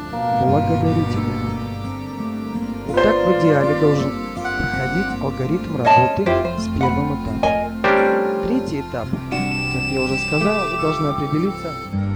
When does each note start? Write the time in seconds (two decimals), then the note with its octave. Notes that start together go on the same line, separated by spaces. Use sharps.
0.13 B2 A#3
2.94 B3 F4 C5 D5
4.45 F#5
5.85 C#4 G#4 D#5 A5
6.26 E4 F4 G4 C5
6.45 C5
6.81 F#5 B5
7.43 A#4 D#5 G#5
7.84 G3 C#4 D4 G4 A#4 C5
9.32 D4 F#4 E7
10.40 A3 D6